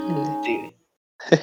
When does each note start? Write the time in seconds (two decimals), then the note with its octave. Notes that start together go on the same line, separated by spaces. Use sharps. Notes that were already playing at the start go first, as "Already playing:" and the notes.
Already playing: G#3 C#4 D#4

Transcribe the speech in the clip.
el de- Sí, güey.